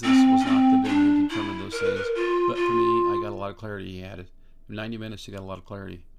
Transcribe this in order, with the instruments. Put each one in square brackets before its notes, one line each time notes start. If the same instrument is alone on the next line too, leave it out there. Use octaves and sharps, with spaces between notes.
[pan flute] C4
C#4
C4
D#4
D4
E4
A#4
B4
A#4
F4
F4